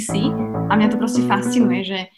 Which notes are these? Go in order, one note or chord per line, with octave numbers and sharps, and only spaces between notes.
A1
A2
A2
A1
D4
B3
B3
B2
B3
B3
B2